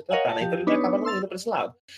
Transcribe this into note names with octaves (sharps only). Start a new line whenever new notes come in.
A#4 C#5 D#5 F5 F#5 G#5
A5
F3 G4
B3 D4 D#4 B4 C#5
C6 E6 A6 F7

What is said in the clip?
de tratar, né? Então ele acaba não indo para esse lado.